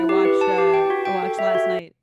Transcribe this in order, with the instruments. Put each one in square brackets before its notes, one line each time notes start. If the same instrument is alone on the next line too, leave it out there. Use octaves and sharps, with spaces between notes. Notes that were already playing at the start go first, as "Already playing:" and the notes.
Already playing: [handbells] E4
G4
B4
A5
G4
G5
F#4
G5
A4
E5
F#4